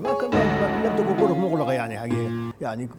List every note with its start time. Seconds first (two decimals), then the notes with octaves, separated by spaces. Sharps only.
0.05 G#4 C#5
0.32 A1 D2 G#2 A4 D#5 A#6
1.18 C#4 F4
2.10 A#2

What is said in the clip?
ما كان ما ما- لم تكن غرف مغلقة يعني حقيقه يعني